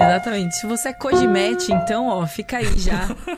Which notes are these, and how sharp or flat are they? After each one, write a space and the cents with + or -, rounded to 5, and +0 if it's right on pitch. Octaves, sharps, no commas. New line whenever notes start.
F5 +25
F#4 -45
F5 -35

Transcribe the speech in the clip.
Exatamente. Se você é Kojimete, então, ó, fica aí já.